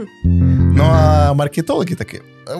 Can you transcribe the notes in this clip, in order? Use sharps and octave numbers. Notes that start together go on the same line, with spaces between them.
F2
C3
F2
C3
F2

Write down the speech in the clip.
М. Ну а маркетологи такие,